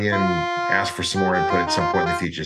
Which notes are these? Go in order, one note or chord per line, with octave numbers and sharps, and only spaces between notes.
F4
G4
G4
F4
D#4
F4
G4
F4